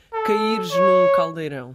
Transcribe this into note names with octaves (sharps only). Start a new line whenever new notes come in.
A4
C#5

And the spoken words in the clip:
caíres num caldeirão?